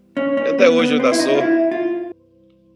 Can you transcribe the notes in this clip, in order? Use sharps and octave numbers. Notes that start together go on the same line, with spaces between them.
C#4
C#4
B3
B3
C4
E4
D#4
F4
E4
F4